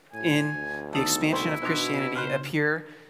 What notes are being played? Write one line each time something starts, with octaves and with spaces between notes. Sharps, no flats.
A2 G#5
D2
D#2 B3 D#4 A4 A5
C2 E4 C5 C6
B2 D4 D#4 F#4 C5 C6 F#6
C#3 C5 B5 C6 F#6